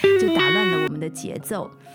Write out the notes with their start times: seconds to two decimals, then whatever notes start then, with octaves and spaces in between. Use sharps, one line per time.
0.04 G4
0.16 F#4
0.28 E4
0.39 F#4